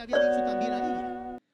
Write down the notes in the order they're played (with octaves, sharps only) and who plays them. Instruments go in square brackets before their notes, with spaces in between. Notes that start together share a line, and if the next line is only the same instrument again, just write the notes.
[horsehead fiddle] B3 F#4 [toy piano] C#5 D5